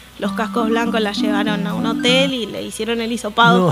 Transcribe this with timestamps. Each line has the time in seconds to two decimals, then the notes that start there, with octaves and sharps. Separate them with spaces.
0.24 G3 D6
0.40 E6
0.56 B3 D4 E6
0.71 D6
0.86 G3 D6
1.17 B3 D4
1.48 F3
1.78 B3 D4
1.99 G6
2.08 F3 F6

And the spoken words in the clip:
los cascos blancos la llevaron a un hotel y le hicieron el hisopado.